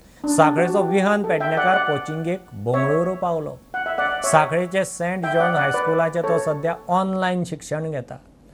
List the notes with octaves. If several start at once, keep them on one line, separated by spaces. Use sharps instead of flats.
D4
D4
F#4
G4
A4
E5 G5
D5 F#5
D5 F#5
C#5 E5
F#5
E5
D5 F#5
C#5 E5
E5 G5
D5 F#5
D5 F#5
B4 D5
A4 C#5